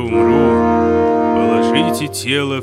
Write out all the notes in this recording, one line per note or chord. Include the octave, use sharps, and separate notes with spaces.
A#3 D#4 F4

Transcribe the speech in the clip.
умру, положите тело